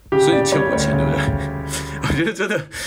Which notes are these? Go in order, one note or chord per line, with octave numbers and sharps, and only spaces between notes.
C#3 G4
C#3 D5
G3 C#5
D2 C#5
C#3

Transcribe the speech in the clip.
所以你欠我钱，对不对？我觉得真的